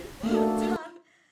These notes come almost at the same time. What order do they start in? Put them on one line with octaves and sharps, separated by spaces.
A3 A#3 D4 F#4 A4